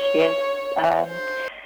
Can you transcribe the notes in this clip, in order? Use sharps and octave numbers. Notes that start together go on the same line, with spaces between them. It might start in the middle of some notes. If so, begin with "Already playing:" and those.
Already playing: C#5
C5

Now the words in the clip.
Yes. Um,